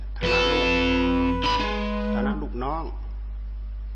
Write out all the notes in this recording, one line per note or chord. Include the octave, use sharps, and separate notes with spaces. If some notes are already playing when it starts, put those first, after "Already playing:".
F2 A4 B4
D3 B5
G#3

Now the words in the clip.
ฐานะลูกฐานะลูกน้อง